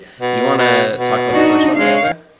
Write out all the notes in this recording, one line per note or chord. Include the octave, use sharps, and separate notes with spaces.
B2
B2
B2
D4 D#4 F#4
G#3 C#5 F5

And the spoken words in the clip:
Yeah. But you want to talk about the first one we have there?